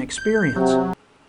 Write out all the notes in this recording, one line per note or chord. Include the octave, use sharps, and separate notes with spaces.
G6
C3 F#3